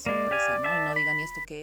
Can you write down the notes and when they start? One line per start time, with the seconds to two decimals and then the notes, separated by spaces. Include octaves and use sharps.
0.06 G#3 A#3 D5
0.31 G4 F5 G#5
0.64 E5 A5
0.96 B5